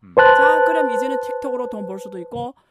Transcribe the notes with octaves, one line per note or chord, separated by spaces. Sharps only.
B4 C5 A5 F#6